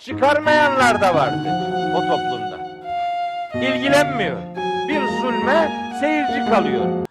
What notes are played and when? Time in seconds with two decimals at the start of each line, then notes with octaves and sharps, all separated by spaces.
0.11 G#2
0.44 B2 A#5
0.79 B2 G#5
0.97 B2
1.13 D3 F#5
1.31 D#3
1.48 F3 F#5
1.60 F#3
1.71 F3
1.83 D#3
2.85 F5
3.53 B2 D#5
3.88 D3 F5
4.23 F3
4.56 F#3 G#5
4.91 G#3 A#5
5.08 A#3
5.25 F#3 A#5
5.42 G#3
5.60 A#3 G#5
5.94 F#5
6.28 A#3
6.46 G#3
6.63 F#3
6.80 F3